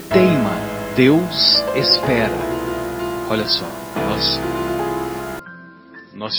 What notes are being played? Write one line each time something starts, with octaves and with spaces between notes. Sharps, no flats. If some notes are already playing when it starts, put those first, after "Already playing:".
A1 G#2 G#3 E5
D5
C5
F4
F4
C2 B2 A3 G#4
F4
F4
E4
F4
F4
F4
F4
C2 C3 E3 A3
F4
F4
F4
G#4